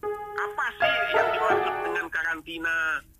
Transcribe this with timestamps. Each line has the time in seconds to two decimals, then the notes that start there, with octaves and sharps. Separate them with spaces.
0.03 G#4
0.80 D#5 F5 G#6
1.14 A4 A#4 D#5 E5 F#5
1.50 F#4 G#4 D5 G5